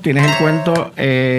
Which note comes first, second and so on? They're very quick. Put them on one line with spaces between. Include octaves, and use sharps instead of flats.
C5 E5 A#5 C#5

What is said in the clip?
Tienes el cuento,